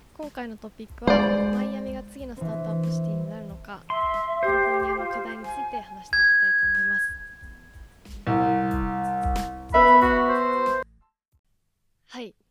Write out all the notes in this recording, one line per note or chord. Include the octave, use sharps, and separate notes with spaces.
G#3 C5 D5
E3 C4
E5 C6
G4 C5
F4
G#5
G#6
C2
B3 E5 B5
F#4
C5